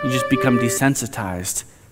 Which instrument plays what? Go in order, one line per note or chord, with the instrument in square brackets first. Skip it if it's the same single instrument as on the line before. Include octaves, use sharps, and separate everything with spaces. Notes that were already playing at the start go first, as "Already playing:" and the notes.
Already playing: [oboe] D5
[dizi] C#5
G4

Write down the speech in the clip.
You just become desensitized